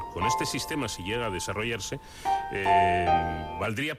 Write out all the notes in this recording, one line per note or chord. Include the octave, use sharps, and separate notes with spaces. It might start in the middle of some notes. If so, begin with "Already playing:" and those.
Already playing: A#5
A5 C6
G5 A#5
F5 A5
D#5 G5